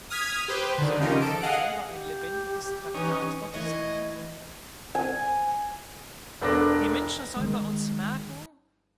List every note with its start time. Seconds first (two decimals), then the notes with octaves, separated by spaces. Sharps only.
0.10 D#6 F6 G#6 B6
0.48 G4 B4 C5
0.78 D3 D#3
1.00 C#3 F3 C#4 D#4 G4 A#4
1.22 A4 D7
1.42 G#4 D#5 F5 F#5 F#6
1.88 G4
2.94 E3 C#4 D#4
3.54 E3 A3 B4 C#5 D#5
4.95 G#5
6.41 E1 B3 D4 A4 D6 A#6
7.36 D#3 G#3